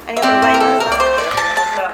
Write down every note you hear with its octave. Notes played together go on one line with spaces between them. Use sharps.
E5
C4 E4 G4 D5
C5
A#4
A4
A#4
D5
C5
D5
A5
A5